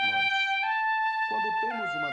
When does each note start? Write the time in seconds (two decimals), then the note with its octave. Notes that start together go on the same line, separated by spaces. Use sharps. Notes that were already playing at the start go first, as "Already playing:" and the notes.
Already playing: G5
0.63 A5
1.71 F5